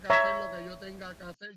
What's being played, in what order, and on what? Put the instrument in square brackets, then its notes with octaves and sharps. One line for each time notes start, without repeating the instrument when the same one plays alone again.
[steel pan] C#5 E5 A#5